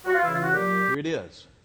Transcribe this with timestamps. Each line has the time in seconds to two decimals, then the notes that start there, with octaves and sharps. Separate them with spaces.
0.05 F#4
0.14 F4
0.23 C#3 E3 E4
0.33 F4
0.43 F#4
0.53 A#2 F#3 G4